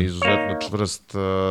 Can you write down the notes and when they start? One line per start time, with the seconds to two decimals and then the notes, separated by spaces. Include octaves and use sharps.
0.22 C#5
0.25 A#3
0.28 D#4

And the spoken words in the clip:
je izuzetno čvrst,